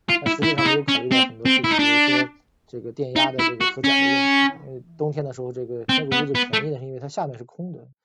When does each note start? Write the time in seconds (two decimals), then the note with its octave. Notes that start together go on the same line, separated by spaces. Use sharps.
0.09 F4
0.26 E4
0.43 E4
0.58 E4
0.65 D#4
0.88 C#4
1.11 C4
1.46 C4
1.64 E4
1.71 D#4
1.79 D4
3.16 D#4
3.39 E4
3.61 F#4
3.84 C#4
5.89 C4
6.12 B3
6.35 B3
6.53 A3